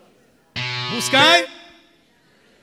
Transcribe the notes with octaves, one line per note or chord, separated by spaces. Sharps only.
B2
C5 A#5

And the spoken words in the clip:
buscai.